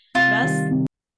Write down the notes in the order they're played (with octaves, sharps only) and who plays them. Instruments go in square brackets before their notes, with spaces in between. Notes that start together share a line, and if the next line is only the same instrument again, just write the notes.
[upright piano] C3 [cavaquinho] F4
[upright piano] D#3 G3
C3